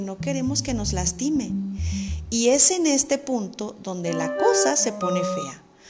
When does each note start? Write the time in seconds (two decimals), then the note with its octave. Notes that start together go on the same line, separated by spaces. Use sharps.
0.20 E3
0.47 A2
0.67 G#1
0.85 D2
1.06 F3
1.36 A#3
1.50 G3
1.78 E2
1.92 G3
2.08 D#2
4.05 C4 D5
4.37 G4
4.78 G#3
5.01 F#3 D#6